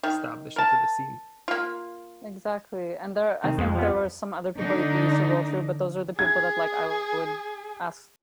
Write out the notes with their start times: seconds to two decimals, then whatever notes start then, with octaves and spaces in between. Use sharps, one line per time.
0.03 D#3
0.56 A#4 A5
1.48 A#3 F4
3.44 C2 D#3 C4
3.58 F2 G#3
3.75 F3 G3 B3
4.59 D3 D4 D#4
6.19 G#4 G#6